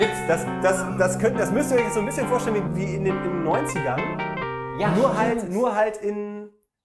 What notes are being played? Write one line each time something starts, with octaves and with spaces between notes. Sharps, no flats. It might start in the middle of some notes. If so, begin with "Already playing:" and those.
C2 F#4 A4
C3 F#3 C4
C2
C3 F#3 C4
D#2 G4 A#4
D3 G3 C4
D#2
D3 G3 C4
C3 G4 A#4
C5
G4 A#4
D#3 F#3 A3 A4 C5
G4 A#4
C5
C3 G4 A#4
D#3 F#3 A3